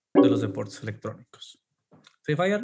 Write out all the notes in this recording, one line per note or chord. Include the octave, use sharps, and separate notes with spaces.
C#4 D4 F#4 G4 B4 C#5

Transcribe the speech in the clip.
de los deportes electrónicos. Free Fire